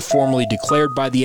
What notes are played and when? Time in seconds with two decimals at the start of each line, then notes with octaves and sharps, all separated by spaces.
0.11 E5 F5
0.69 D#6